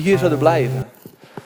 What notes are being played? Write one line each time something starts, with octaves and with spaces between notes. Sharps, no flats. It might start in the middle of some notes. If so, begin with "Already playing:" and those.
C3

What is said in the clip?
hier zouden blijven.